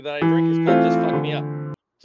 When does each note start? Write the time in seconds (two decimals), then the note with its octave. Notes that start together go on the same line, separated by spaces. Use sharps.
0.22 E3
0.67 A3 C4 F4
1.13 D3